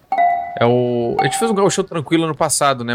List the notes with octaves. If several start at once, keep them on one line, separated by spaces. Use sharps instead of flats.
G5
F5
G5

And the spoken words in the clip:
É o. A gente fez um gauchão tranquilo ano passado, né?